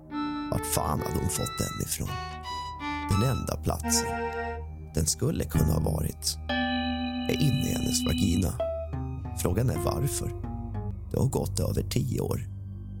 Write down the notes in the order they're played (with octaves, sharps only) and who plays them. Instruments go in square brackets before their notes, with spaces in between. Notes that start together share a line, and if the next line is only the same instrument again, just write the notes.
[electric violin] D4 E6
A4
F#4 A4
E6 B6
[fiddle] F#4
B5
D4
E6
[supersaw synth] A#3 A#4 G5 A#5 E7
[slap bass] D#2
[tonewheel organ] B3 [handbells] D5 G5
[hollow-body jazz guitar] E5
C3
B2
F4
A#2
G#2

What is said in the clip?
Vart fan hade hon fått den ifrån? Den enda platsen den skulle kunna ha varit är inne i hennes vagina. Frågan är varför. Det har gått över tio år